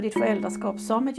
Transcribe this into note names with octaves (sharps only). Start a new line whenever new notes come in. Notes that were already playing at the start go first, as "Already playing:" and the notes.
G#3 F4 C#7